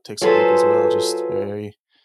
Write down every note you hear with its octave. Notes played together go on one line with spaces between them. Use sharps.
F#3 F4 G#4 A4 B4 C5